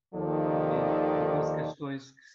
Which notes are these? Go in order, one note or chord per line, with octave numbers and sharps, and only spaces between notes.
D#2 D#3 F3 D#4 A4 D5